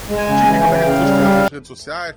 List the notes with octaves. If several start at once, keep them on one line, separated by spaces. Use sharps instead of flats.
G#3
G#5
C#3
E3 G#5
C#3 G5
G5
C#3 F5
G3
G3